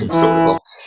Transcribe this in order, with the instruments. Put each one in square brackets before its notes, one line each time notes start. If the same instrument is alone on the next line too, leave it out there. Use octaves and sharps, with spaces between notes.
[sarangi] E3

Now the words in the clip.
controllable.